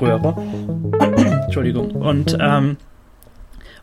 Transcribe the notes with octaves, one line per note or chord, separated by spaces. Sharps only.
E3 G#5
G#2
G#3
G#2
E3
G#2
A4
G#3 C5
G#2 C#5
D#5
C#3 E5
F#2
E3
G#3
C#3
F#2
E3
G#3